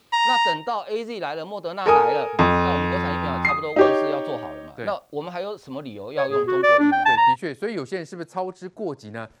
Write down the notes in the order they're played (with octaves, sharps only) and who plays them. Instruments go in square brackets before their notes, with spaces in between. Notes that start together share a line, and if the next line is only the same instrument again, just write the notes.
[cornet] A#5
[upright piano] A4 A#4 G#5 D#6
F2
D#6 C7
D#4 G4 C#5
[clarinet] C#5
G#4
F#4
D5
D4
G5
A5
A#5